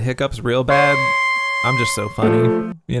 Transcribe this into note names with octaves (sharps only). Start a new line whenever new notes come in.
C#5 C6
F3 A3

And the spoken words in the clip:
hiccups real bad. I'm just so funny, you